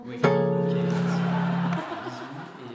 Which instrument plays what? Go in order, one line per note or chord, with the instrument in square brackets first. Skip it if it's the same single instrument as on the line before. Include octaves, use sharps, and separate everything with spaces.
[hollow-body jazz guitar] C#3 F3 A#3 G#4 A4 C#5